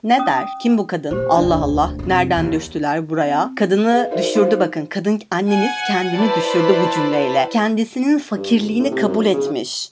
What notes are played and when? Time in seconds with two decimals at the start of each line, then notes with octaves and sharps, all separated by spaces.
0.19 C#4 D#6
1.11 A#2 G4 C5
1.37 E1 D2 D4 D5
1.99 F2 C3
2.36 D#2
3.23 C4
3.90 G#4 B4 F5 F#5
4.11 D#4 F#4 A#4 C5 D5 E5
4.35 G3 D#4 E4 C5 F5
5.49 F#5 G#5
6.15 E4 B4 C5 D5 A5 B5
8.36 G2
8.59 G1
8.80 A2
8.91 C3
9.05 F#2
9.22 B1
9.33 C#3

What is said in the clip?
Ne der? Kim bu kadın? Allah Allah. Nereden düştüler buraya? Kadını düşürdü bakın. Kadın anneniz kendini düşürdü bu cümleyle. Kendisinin fakirliğini kabul etmiş.